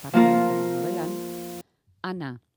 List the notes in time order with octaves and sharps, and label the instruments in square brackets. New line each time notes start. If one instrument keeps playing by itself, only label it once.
[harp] F3 A#3 F4 A#4